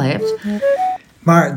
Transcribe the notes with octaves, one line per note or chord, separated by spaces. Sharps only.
A4
G#3
C#5
F#5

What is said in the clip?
hebt. Maar